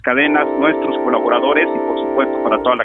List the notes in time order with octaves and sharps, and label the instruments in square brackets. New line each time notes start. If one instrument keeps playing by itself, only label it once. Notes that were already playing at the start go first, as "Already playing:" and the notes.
[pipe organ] C4 D4 E4 G4 A4 A#4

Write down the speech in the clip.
cadenas, nuestros colaboradores y por supuesto para toda la